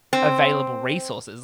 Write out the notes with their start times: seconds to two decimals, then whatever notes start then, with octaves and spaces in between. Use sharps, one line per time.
0.13 C4